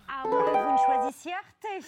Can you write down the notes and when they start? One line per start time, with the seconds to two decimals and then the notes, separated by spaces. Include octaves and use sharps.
0.25 A4
0.32 B4
0.39 G#4
0.47 D#5
0.54 G5